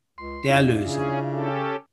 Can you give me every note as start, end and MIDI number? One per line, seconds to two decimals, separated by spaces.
0.18 0.39 37
0.18 0.47 84
0.49 0.79 41
0.49 1.49 62
0.49 1.49 64
0.49 1.49 65
0.87 1.74 49
0.87 1.19 61
0.87 1.19 68
1.32 1.76 61
1.32 1.76 67
1.32 1.76 69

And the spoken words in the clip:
der Erlösung.